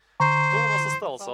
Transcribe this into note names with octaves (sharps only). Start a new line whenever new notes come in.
D3 C5 A#5 C#6